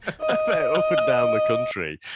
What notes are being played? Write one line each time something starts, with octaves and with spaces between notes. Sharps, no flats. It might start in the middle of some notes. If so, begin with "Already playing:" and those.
D#5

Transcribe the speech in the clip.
I bet up and down the country,